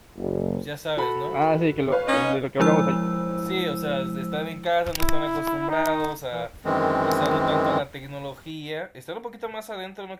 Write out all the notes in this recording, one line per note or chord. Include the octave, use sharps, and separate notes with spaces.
F#1
F#4 A4 B5
B4 C#5 F5
C#4 D#4 D#5
F3 G#3 E4 C5 E6
E4
D#4
E3
F#2 D#3 E3 G#3 C4